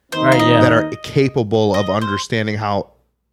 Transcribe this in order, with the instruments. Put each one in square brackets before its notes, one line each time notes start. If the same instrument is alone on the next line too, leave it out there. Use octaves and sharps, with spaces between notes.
[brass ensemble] D#2 D#3 C4 D#4 [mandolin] C5
[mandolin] F5
D#5
D#5
C5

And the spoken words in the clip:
right, yeah. that are capable of understanding how